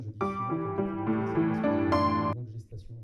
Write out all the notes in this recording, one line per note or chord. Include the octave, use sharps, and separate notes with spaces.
G3 D6
E3
G3
A2
E3
D4
D4 C6